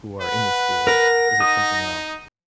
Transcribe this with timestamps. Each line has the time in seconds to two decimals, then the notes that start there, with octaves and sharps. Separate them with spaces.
0.21 B4 F#5
0.87 A#4 A#6
1.40 D#4 D#6